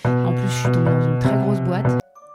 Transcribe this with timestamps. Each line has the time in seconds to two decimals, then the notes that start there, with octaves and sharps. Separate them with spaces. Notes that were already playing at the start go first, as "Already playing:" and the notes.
0.05 B2
0.65 B2
0.86 B2
1.24 C3
1.85 B2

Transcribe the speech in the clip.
En plus, je suis tombée dans une très grosse boîte.